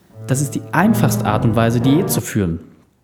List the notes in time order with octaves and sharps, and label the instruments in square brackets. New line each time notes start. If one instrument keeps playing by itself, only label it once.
[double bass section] A2
E2 A#2 G3 G#3
F1 C3 E3
B2 D3 E3 A#3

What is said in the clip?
das ist die einfachste Art und Weise, Diät zu führen.